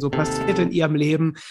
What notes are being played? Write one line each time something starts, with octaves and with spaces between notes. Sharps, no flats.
D#2 C3 A4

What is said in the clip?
so passiert in ihrem Leben